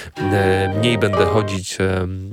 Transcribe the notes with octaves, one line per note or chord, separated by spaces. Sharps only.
F#1 G2 D#3 F#4 G5
G#1 D#2 D#4 D#5
G1 B2 G#3 G4 G#4 C5 D5